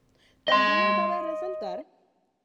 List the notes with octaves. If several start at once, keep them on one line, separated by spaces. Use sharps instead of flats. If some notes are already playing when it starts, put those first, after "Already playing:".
D#5 C6